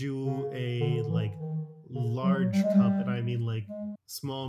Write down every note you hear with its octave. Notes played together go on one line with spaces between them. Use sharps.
C#3
D3
E3
D#3
C#3
F#3
G3
G#3
G3
G#3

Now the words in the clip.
you a like large cup, and I mean like small,